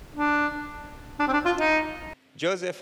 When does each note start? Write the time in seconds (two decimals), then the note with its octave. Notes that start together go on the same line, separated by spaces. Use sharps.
0.15 D4
1.20 D4
1.28 C4
1.33 D4
1.46 F4
1.59 D#4